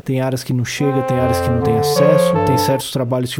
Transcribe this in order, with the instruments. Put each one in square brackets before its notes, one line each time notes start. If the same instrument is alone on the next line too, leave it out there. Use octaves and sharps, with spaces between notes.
[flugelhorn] C4
[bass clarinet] F2
D3
[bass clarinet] F3 [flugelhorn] C#5
[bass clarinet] G2 [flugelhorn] A4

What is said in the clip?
Tem áreas que não chega, tem áreas que não tem acesso, tem certos trabalhos que